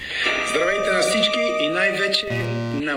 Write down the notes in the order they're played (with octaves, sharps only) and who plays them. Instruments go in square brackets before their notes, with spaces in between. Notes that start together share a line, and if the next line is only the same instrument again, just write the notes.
[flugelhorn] D#5 [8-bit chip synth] D6
[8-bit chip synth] A#2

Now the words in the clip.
Здравейте на всички и най-вече на